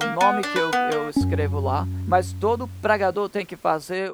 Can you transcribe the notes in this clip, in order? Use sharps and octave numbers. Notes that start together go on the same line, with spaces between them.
A#3
B3
D4
B4
B3
A#3
F#2 C#4